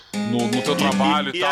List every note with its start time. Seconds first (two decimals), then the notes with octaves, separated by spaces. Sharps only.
0.13 G#3
0.39 G#3
0.53 C3
0.66 F2
0.79 G2
0.92 G2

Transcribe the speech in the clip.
no, no teu trabalho e, e, e, e tal.